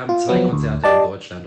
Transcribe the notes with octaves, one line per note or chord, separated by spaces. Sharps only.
F4
F3 F#3 B3
D2
G4 D5 D#5 A5